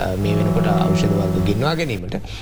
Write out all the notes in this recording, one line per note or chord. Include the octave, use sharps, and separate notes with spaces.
E3 F#3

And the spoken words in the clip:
මේ වෙනකොට අවෂධ වර්ග ගෙන්වා ගැනීමට